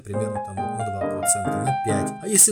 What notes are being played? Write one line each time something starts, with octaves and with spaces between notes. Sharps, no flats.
A#2 G#3 C5
G#5
A#2 G#3 G5
F5
G2 D3 G3 A#3 D#5
F5
F2 D#3 G#3 F5
G5
C3 D#3 G#3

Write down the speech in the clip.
примерно там вот на 2%, на 5%, а если